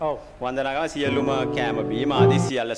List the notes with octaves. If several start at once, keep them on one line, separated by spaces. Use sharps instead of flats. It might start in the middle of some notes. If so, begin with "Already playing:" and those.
B2 D3
A#2 F3 F4 G4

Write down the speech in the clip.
ඔව්. වන්දනා ගමන සියලුම කෑම බීම ආදී සියල්ල